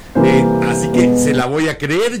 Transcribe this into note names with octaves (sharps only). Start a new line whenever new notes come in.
C3 E3 G3 A#3 C5
B2 G#3 B3 B4